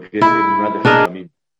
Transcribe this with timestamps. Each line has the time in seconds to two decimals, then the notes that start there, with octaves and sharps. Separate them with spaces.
0.21 E4
0.85 D4 G#4 A#4 D#5